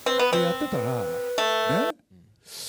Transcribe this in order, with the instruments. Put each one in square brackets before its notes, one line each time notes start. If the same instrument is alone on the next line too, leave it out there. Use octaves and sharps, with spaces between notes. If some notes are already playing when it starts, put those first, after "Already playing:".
[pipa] C4 [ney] B4
[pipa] B3
C4
[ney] B4
[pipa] A3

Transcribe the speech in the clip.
でやってたらね、うん、